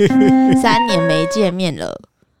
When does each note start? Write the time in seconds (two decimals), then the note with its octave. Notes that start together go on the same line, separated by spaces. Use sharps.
0.10 C4
0.66 A#5
0.89 C#5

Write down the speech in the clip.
三年没见面了，